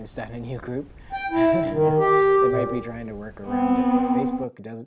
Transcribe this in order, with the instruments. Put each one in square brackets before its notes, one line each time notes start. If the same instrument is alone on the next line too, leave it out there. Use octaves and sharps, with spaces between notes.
[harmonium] G5
E4
G2
D#3
G4
A#2
[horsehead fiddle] B3 C4